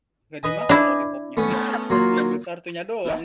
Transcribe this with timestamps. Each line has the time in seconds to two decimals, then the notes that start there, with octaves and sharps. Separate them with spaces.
0.43 B4 D#5 G#5
0.69 D4 E4
1.37 A3 B3 C#4
1.90 F#3 A#3 F4